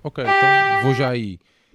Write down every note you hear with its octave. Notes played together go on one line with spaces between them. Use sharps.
G4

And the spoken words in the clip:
Ok, então vou já aí.